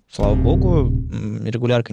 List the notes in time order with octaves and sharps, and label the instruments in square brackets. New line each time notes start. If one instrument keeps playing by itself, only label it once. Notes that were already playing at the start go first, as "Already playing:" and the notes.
[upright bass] D1 C3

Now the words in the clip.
слава богу, регулярка